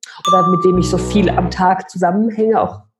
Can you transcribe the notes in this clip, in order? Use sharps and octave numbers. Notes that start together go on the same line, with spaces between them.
D6
B1